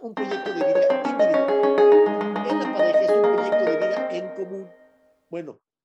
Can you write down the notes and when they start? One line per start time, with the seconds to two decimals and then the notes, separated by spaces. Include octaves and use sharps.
0.17 C4
0.31 G4
0.46 G4
0.61 C#5
0.75 C#5
0.90 C4
1.05 C#4
1.19 D#5
1.34 C#4
1.48 G#4
1.63 C#4
1.78 G#4
1.92 D#4
2.06 G#3
2.21 G#3
2.36 G#3
2.50 D#4
2.65 C4
2.79 D#5
2.94 D#5
3.08 G#4
3.24 A#3
3.38 A#3
3.52 D#5
3.67 A#4
3.82 D#5
3.97 C4